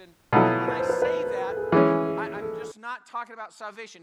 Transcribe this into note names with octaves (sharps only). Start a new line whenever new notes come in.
B2 F#3 B3 E4 F4 A4
B4
C5
B4
B4
A#4
A4
G#4
A4
E3 G#3 C#4 G#4
G#4
G#4
A4